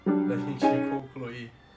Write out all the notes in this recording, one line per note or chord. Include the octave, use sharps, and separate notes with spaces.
F#3 G3 D4
C#4 D#4 G#4 G#5